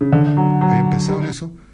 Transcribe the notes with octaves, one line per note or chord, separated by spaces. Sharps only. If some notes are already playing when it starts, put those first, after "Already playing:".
C#3
D3
F#3
F#3
G3